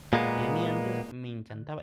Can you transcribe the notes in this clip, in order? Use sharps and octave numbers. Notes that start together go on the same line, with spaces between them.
A#2 G#3 A#3 B3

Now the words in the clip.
Y a mí antes me encantaba.